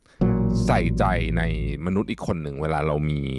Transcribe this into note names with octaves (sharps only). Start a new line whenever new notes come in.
A1 A#2 F#3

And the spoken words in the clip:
ใส่ใจในมนุษย์อีกคนหนึ่งเวลาเรามี